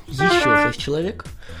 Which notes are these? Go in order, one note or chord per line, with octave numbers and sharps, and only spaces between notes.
G4
F4
D4